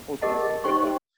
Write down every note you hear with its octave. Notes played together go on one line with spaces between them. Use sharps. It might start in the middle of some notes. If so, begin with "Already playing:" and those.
G4 G#4 A#4 D#5 F#5 A5
D#4 G4 C5 G5 C6 C#6